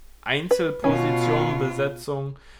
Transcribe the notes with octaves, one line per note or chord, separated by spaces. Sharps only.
B4
B2 C#4 F4